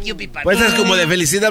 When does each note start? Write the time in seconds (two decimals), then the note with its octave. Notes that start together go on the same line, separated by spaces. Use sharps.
0.54 A#3 A#4 F6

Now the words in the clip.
yupi pa' mí? Pues es como de felicidad